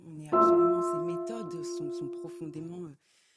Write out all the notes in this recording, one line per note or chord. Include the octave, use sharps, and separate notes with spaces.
F4 E5 E6